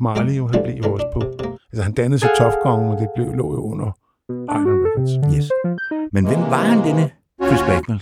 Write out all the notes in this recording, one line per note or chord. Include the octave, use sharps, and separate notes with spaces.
F#2 G#3 A#4 G5 G#5 D6
D2 D3 E3 F3 G3 G#5
C2 A2 A3 A#4
D4
C3
C3 A#3
G#4 A4 F5 F#5 G#5
B2
D4
F#4
A4
C3
D3
C5
F3
G6
D#4
C3 E3 G#3 A#3
D#2 C#4 F4 F#4 C#5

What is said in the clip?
Marley, jo, han blev jo også på, altså han dannede sig Tough Gong, men det blev, lå jo under Island Records. Yes. Men hvem var han, denne Chris Blackwell,